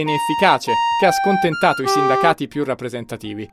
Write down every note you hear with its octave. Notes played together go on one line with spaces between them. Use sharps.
A#5
A#5
G5
F6
G4